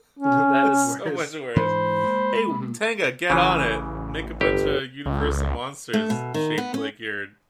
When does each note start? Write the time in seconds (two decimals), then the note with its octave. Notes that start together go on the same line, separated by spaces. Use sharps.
0.19 C#4
1.56 G#2 E3 D4 C5 B5
2.04 G#3 A#3
3.30 A1 C#3 E3
4.41 G1 G4
5.06 C#2
5.93 A3
6.10 B2
6.34 D#3
6.58 B3
6.74 C#4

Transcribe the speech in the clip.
that is so worse. much worse. Hey, Tenga, get on it. Make a bunch of universal monsters shaped like your